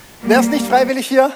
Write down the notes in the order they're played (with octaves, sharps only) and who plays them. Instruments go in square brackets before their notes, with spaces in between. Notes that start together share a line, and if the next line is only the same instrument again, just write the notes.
[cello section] G3 A#3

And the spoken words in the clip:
Wer ist nicht freiwillig hier?